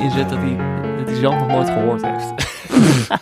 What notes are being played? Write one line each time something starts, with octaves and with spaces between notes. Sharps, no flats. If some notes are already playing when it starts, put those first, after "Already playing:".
Already playing: G#5
F#2
F#2
C#3
A3
A3
A3 G5 A5
F5 G5
F3
E5 F#5
A3
A#2 F#5 G#5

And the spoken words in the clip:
in zet dat hij, dat hij zelf nog nooit gehoord heeft.